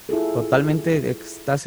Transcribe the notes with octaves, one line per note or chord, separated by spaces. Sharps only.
E4 F4 G#4 A4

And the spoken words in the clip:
Totalmente, estás